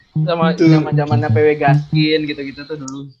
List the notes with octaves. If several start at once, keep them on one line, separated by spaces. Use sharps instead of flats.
D#3
F3
D#3
D3
A#2
A2
D3
D#3